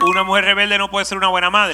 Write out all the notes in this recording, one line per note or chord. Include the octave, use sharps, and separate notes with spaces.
C#6
D#7
C7